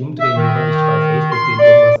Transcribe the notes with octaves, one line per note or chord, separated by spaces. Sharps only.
E5
D#3
C6
D5